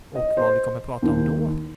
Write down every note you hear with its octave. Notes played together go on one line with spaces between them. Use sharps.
D#5
C5
D#2 D#3